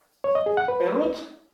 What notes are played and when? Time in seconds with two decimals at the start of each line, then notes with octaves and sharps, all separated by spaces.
0.24 C#5
0.35 D#5
0.46 G#4
0.57 F#5
0.68 B4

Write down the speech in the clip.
Эрот,